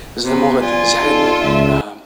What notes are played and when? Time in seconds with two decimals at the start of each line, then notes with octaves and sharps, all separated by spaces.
0.25 C3 B3
0.62 F4 D5 G#5
1.00 D#4 A4
1.44 C#2 E5